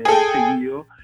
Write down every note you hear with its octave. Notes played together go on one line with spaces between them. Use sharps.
G#4 A4 G5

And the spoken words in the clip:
seguido.